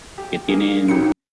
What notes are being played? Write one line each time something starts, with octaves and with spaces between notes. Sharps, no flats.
G4
A#3 G#4
A#1 F#3 D#4 G4 C#7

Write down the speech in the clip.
que tienen